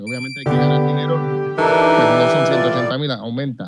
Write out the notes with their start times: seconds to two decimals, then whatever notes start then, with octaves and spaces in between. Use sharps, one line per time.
0.07 D7
0.46 D3 B3 G4
1.58 E3 D4 D#4 A4 A#4
2.51 A2 F4 D5